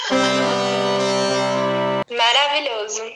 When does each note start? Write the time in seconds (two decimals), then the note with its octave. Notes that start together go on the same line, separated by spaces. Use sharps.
0.11 C3 G3 C4
0.40 B3
0.98 C4
1.27 C3 G3
1.56 E4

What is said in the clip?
Nossa, maravilhoso.